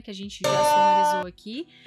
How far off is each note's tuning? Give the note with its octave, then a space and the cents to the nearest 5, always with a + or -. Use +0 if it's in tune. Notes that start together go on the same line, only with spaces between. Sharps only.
D4 +25